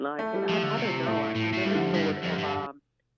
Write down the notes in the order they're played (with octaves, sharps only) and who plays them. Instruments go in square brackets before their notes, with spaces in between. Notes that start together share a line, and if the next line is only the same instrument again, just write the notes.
[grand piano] A3
G3
[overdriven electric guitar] F3 [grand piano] A3
[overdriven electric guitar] D3
C3
[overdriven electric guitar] A2 [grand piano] A3
[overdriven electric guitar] A2
A2
[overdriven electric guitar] G2 [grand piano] G3
[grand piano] D3
[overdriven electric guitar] F2
G2
F2
G2